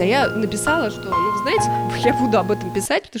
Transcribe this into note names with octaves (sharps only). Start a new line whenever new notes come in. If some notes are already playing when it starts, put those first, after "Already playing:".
Already playing: A#2 F3 G#3
F6
F6
C6
A#2 G#3 G#5
G#5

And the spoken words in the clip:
А я написала, что, ну, вы знаете, как бы я буду об этом писать, потому